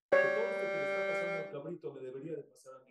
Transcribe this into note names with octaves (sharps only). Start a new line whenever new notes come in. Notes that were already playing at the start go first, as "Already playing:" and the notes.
G3 C#5